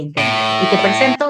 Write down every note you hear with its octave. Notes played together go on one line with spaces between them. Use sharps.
A2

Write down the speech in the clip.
entenderlo. Y te presento